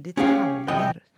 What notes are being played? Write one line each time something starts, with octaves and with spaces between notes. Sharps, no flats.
C#4 G4 G#4 C#5 F5 G5
C3 E3 D#5 G5